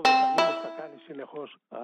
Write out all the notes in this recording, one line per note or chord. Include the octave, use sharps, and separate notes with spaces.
C4
E4